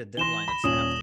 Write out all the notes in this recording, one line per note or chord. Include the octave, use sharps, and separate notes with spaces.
E3 C6 A#6 E7 G7
B5
D#1 A#2 C#4 D#6 E7 F#7